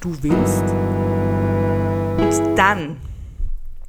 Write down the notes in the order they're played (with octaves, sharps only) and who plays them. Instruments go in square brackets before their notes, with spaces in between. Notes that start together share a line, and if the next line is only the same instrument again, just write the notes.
[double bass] G1 E3 [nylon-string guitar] F#3 A#3 D#4
[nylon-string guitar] E4 G#4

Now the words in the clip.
du willst. Und dann,